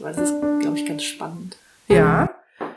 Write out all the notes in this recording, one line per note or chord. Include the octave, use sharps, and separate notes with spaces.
D4
D4
C2 C3 E3 G#3 C#4 G#4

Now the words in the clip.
Weil das ist, glaube ich, ganz spannend. Ja,